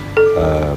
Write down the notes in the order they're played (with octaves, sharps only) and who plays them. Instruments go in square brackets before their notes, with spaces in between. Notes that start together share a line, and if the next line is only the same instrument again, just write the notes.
[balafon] A4